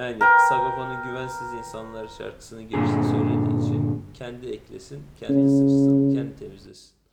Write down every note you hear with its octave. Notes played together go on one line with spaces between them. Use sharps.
A#4 B4 G5
G2 A#2 D3 G#4
C#3